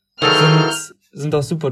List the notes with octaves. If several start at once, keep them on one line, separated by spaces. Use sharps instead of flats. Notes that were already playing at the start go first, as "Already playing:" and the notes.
D#3 E3 F#3 A#3 G#4 A4 F6 G6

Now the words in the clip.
sind, sind auch super.